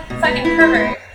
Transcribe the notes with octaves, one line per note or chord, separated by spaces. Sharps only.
B2
B3
E4
C5
B3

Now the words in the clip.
fucking pervert.